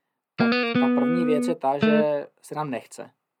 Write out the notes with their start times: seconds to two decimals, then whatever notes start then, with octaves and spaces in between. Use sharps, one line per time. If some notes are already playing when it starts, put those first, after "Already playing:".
0.40 A#3
0.52 B3
0.63 A#3
0.75 B3
1.83 A3